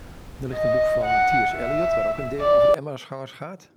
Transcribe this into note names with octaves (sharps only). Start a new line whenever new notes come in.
D#5
F#5
E5
D5